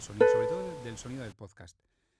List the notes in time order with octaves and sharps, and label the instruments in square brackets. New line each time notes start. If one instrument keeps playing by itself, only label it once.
[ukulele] A4 B4